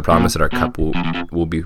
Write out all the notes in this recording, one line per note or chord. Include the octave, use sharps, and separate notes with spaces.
A#2
B2
F2
E2
F2